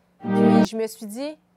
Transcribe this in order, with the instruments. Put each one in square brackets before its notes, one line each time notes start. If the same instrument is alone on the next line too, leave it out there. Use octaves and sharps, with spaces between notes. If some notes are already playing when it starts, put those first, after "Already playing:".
[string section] A#2 G3 A#3 D#4 G4